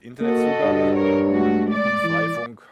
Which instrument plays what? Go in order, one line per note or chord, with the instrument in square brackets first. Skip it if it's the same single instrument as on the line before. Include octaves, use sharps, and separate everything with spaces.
[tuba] A#3 [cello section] F#4 A4 D#5
[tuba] G2
[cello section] A#4 C#5
G#3 A3 F#4
D5
[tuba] E3